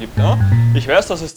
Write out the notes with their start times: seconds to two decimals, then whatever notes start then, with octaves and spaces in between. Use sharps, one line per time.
0.17 G#2
0.29 A2
0.40 G2
0.52 A#2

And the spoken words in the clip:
gibt. Ja? Ich weiß, dass es